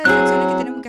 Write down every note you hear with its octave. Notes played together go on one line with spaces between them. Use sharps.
F#3 C4 E4 G#4 F#6